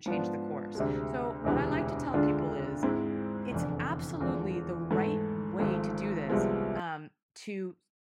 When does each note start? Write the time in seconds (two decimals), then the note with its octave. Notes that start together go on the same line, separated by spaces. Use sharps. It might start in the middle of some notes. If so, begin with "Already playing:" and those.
0.06 G#2 F3 B3 D4
0.75 D2 C3 G#3
1.44 E1 D2 C3 E3 G#3
2.13 D2 D3 G#3 D4 F4
2.83 G#2 G#3 C4 E4
3.51 F1 E2 D3
4.21 E2 D3 F3 G#3
4.91 G#2 E3 A3
5.59 G#1 G#2 F3 A3
6.28 C2 C3 F3 G#3 B3